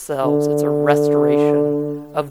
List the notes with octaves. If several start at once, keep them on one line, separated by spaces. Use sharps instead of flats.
D3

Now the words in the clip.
selves. It's a restoration of